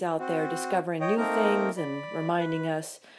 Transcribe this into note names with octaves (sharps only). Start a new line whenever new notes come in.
C4 F#4
C#5 D#5 G5
A3 A#3 C4 D#4 A#4 A#5
D5 B5
B4